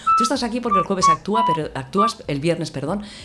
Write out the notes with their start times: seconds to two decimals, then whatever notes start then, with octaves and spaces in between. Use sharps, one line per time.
0.07 E6
0.71 D6
1.02 C#6
1.34 B5
1.97 D6